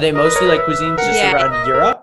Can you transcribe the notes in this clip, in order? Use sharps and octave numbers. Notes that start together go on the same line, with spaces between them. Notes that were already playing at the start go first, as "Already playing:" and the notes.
Already playing: A#4
A#4 D#5
B4
A#4 C#5
B4
E5
B4
A#4 F#5
E5
D#5
E5
A#4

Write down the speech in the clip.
they mostly like cuisines just Yeah. around Europe,